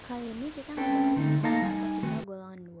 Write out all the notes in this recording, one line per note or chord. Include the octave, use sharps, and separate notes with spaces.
C4 C#4 A4 B4 G5 A5
D3 A3 C4 D#4
A#3 D#4 A4 F5 A5 A#5
G3 D#4 G#5
D#3 A3 C4 F#4 B4